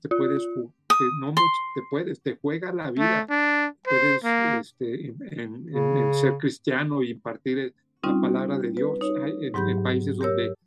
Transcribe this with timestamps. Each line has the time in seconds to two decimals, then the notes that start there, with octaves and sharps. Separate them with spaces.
0.11 F4
0.90 D#6
1.37 C6
2.99 A3
3.30 D4
3.87 C5
4.24 A#3
5.70 C#3
8.04 G3 C4 C#4 D#4 F4
8.77 B4
9.01 D#4 C#5
9.54 G#2 F#3 G4 B5 G6
10.21 G4 A#4 C#5 E6